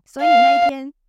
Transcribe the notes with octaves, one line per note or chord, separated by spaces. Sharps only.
F5